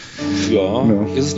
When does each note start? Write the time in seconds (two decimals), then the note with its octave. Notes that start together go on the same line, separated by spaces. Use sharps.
0.18 F#2 D3 A3 D4
0.96 F#2 D3 A3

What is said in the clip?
Ja. Ja. Ist es